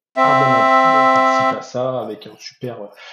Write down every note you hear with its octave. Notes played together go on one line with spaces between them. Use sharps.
C4 E5